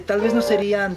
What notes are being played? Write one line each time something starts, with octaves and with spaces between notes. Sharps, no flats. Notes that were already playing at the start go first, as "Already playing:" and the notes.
G3 D4 F4 A#4 C5
G#4